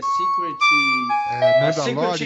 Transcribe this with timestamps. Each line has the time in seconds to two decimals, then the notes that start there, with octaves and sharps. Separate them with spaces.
0.02 C#6
0.61 D6
1.09 G#5
1.42 E5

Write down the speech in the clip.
secret, É, Secret.